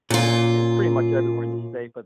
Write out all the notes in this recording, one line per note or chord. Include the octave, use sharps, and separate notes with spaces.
F#2 A#2 F4